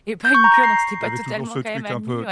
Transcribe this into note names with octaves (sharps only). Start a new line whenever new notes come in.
G6
C#6
A#5
A#6
C7